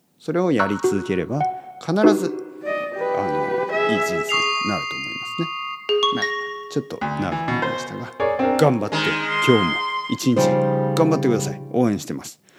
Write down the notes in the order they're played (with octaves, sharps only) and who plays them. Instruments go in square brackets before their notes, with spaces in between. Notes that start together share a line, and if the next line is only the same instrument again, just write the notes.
[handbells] A#5 C#6 E6 F#6
F#4
F#5
D#4 F#4 G4 B4
[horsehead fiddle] D5 D#5
G4 B4
G#4 E5
[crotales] C#6 D#6 C7 F7
[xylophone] G#4
C#6
A#6
[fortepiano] D2
E3
B2
C5
[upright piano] G#4 A#4 C#5 D5
C4 D4 A#4
[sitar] D#3 G#3
[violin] C6
[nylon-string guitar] C#3 F3 G3 D#4 C5